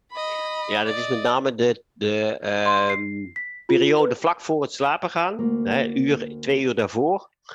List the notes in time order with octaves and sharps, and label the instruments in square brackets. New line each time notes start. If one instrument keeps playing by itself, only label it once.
[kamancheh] D#5 B5
D5 D#5
[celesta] C6
C7
B6
F4
B4
[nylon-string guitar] D2 A#3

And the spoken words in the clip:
Ja, dat is met name de, de ehm, periode vlak voor het slapen gaan. Hè, uur, twee uur daarvoor.